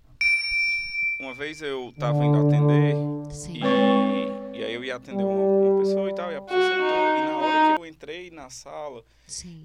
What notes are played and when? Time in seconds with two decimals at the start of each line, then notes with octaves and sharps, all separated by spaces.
0.21 D7
1.98 D3
2.42 D3
3.61 G#3 C4 B4 C#5 C#6
5.12 G3
6.49 F#4
6.81 D#4
7.40 D#4